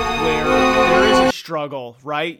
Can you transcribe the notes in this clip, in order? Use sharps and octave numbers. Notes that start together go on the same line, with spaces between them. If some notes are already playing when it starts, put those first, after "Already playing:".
Already playing: A#3 F#4 A4 D#6
A3 C4 F#4 D#6
F#6